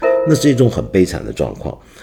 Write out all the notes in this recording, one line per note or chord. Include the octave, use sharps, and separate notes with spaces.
E4 F4 A4 A#4 C5 E5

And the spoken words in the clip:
那是一种很悲惨的状况。